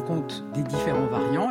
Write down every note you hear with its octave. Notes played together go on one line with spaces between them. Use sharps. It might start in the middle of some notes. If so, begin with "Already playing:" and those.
Already playing: B2 G#4
C#4
G#3
E4
C#2 G#4 B4
B4
G#3 A4
C#3 G#4 B4